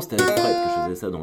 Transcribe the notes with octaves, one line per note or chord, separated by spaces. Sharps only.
F#4
G#3
F4